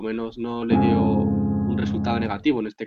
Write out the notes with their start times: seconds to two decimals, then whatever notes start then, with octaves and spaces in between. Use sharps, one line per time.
0.70 F2 G#2 C#3 F4 G#5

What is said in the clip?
menos no le dio un resultado negativo, en este